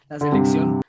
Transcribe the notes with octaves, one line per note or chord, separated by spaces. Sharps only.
D3
G2 C3